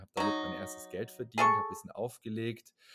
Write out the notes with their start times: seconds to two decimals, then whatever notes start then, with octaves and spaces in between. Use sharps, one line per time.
0.17 F#3 D#4
1.38 G#4 A4 F5 C#6